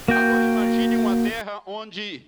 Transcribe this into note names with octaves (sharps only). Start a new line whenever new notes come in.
A#3 F#4 G5